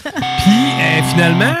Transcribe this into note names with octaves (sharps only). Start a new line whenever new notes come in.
C3 F#5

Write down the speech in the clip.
Puis euh, finalement,